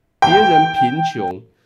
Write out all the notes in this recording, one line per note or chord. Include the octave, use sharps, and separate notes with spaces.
G5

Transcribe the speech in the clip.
别人贫穷。